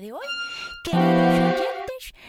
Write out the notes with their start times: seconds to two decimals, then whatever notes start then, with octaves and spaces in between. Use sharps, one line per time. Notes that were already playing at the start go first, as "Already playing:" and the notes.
0.23 F6
0.93 F3 B3 E4 F#4 G4 C5 F5